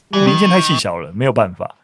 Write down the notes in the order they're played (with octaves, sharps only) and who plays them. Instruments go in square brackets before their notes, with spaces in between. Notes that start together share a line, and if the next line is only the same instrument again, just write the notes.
[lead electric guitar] E3 [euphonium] G3
[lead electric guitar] D#3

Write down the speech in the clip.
零件太细小了，没有办法。